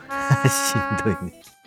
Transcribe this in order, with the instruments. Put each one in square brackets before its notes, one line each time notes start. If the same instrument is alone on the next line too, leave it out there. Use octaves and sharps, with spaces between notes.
[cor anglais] C#4